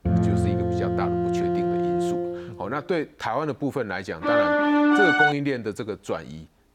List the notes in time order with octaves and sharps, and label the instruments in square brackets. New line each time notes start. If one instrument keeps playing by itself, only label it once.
[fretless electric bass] F2 A2 [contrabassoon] F3
[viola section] D4
D4
F#5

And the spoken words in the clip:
就是一个比较大的不确定的因素。好，那对台湾的部分来讲，当然这个供应链的这个转移，